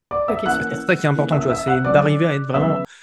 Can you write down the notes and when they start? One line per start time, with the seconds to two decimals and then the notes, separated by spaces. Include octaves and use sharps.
0.11 D5 D6
0.28 E5 E6
0.46 E3 A#3 C#4 F#5 F#6
1.15 C#3 E3 A#3 C#4
1.32 E5 E6
1.50 E5 E6
1.67 F#5 F#6
1.85 C#3 F#3 C#4 D5 D6
2.54 C#3 F#3 B3 E5 E6